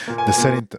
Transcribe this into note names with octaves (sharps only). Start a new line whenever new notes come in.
A#2 A#3
G#5
G#5
A#2 A#3